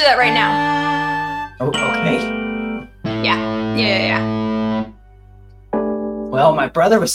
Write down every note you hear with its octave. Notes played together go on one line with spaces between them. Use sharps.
D#3 D4 A5
G3 A3 B3 A#4 F5 D7 F#7
A3 E4
A3 D4 G4 B4 D5 G#5